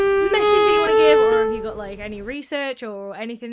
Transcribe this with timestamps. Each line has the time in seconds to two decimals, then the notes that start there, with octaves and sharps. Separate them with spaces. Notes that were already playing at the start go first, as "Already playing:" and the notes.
Already playing: G4
0.40 G#4
0.90 A4